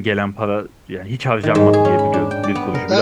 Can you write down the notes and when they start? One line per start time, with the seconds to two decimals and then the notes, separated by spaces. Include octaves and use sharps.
1.43 D#3
1.55 G#2
1.73 G#4
1.85 C#4
1.99 B5
2.13 D4
2.31 G5
2.43 D5
2.55 B3
2.75 A#4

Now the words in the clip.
gelen para yani hiç harcanmadı diye biliyorum. Bir kuruşu bile